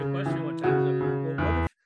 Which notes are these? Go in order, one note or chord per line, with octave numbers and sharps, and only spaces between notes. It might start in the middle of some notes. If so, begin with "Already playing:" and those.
Already playing: C#3
E3
C#3 F#4
C#3
E2